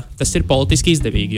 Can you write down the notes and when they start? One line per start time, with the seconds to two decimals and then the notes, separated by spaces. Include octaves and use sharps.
0.23 F#2
0.39 F2
0.53 F#2
0.69 B2
0.84 B2
1.00 D3
1.15 F3